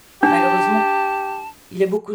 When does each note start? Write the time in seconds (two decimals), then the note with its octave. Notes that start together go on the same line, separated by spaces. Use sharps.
0.23 D4 G4 A5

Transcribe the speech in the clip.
Malheureusement, il a beaucoup